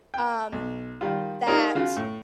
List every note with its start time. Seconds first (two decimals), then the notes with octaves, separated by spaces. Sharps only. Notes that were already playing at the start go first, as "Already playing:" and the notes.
0.14 G5
0.52 B1
1.01 D#3 G3 F4
1.46 D#4 F4 G4 A#4 C#5 D5
1.75 C#3 F4 F#4
1.97 A2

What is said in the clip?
um, that